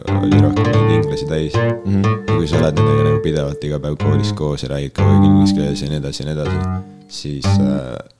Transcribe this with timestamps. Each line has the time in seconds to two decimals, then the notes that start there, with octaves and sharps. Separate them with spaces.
0.07 G2
0.32 G#2
0.56 A2
0.65 A#2
0.73 A2
1.54 A#2
2.04 A2
2.28 A2
2.53 A#2
2.77 A2
4.00 G#2
4.98 G2
6.45 F#2
7.44 G2